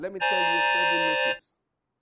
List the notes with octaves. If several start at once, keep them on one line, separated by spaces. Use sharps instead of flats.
C5 D5 G#5 A#5